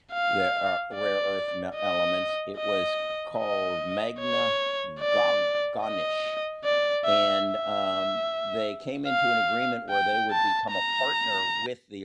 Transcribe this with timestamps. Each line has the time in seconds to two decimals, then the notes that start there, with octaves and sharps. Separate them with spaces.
0.13 F5
0.95 D5
1.76 D#5
2.58 D#5
3.39 D#5
4.20 C#5
5.01 D5
5.83 D#5
6.64 D5
7.05 E5
7.46 E5
9.08 F5
9.90 G5
10.31 A5
10.72 A#5